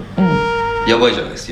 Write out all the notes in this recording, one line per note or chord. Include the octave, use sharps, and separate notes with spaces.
A#4